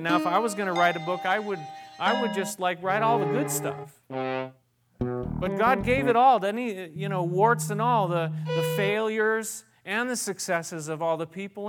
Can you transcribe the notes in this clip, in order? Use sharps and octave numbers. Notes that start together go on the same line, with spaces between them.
D#4
G5
G#3 D#5 G5
D3 G#4
C3
B2
D#1
G3
G3
F1
C#3
D#3
B4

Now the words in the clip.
Now, if I was going to write a book, I would, I would just like write all the good stuff. But God gave it all, didn't He? You know, warts and all, the, the failures and the successes of all the people